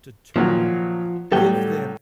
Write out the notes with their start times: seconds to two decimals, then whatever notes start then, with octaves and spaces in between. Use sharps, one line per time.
0.36 A#2 D#3 F3 F#3
1.32 A2 F#3 G3 A4 G5